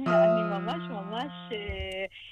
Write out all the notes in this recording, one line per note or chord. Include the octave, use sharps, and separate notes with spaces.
F3 E5 D#6 F6